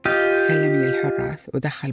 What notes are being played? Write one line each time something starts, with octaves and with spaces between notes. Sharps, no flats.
F4 G4 D#5